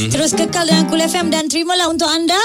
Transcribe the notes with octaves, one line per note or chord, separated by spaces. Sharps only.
D2
G3 A3 G4 G#4
D#3
F#3 G3 C4 E4 A5
G3 A#3